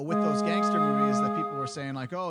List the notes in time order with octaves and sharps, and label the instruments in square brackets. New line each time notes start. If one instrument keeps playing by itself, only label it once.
[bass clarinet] G#3 [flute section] G#4 F5 D#6